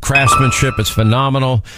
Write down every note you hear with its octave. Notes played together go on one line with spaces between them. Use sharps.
D#7
E7
D6
E6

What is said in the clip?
craftsmanship. It's phenomenal.